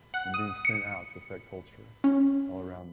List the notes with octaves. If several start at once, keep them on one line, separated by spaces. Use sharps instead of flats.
F#5
D#6
C#7
C#4